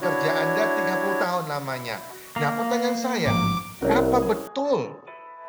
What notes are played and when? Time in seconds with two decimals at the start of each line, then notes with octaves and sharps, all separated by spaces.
0.02 D4 E4 F#4 C#5
2.36 A#3
3.26 A1 G#2 F3 D6
3.82 C2 C#4 A#4 C#5